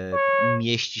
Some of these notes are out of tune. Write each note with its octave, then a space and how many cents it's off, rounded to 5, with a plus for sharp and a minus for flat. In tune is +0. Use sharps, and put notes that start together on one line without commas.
C#5 -15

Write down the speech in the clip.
mieści